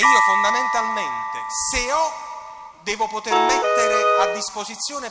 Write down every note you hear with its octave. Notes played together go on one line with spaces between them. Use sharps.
A5 B5 D6 A#6 B6
E4 F#4 A4 G#5 A#5
G#4 B4 D#5